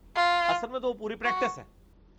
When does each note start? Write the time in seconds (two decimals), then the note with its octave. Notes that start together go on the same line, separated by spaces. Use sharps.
0.16 F4
1.24 F#4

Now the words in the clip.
اصل میں تو وہ پوری پریکٹس ہے،